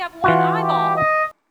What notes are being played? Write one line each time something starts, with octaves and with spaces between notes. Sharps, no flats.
E3 F4 F#4 F#5
G4
D#5